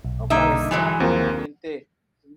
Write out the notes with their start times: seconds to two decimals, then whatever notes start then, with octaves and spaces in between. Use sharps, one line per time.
0.05 B1
0.30 G2 D3 A#3 D#4 E5
0.71 E3 F#3 G#3
1.00 D#2 F3 C4 F4 A#4